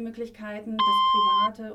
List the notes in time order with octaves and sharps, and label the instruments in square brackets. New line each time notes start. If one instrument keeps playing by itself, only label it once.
[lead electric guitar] C6